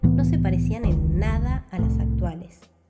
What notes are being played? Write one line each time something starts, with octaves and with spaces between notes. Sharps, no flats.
C2 A2 E3 B3
E1 C#2 D#3
C2 A2